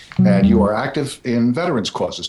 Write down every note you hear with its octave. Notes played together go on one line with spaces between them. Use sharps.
B2 F#3
E2 G3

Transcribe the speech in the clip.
And you are active in veterans causes.